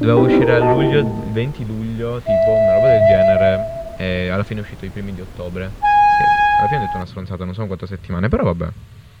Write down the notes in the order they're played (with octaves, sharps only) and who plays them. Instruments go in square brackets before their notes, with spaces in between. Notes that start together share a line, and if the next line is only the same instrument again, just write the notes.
[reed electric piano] D4
B3 C4 D#4 E4 G4
A4 A#4
F#4 D#5 A5
A#3 E4 G4
G#2 A3
[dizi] E5
[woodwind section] G#5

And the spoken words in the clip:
Doveva uscire a luglio, il 20 luglio, tipo una roba del genere. E alla fine è uscito i primi di ottobre. Che alla fine ho detto una stronzata, non sono quattro settimane, però vabbè.